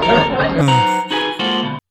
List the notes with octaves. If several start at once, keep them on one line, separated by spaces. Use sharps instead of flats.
D#2 A4 A#4
D#3 C#4 C5
F#3 D#4 B4 C5 F#5 A#5
D#4 F#4 G#4 B4 G#5
G#3 A#3 F4 F#4 A4 C5
D2 B2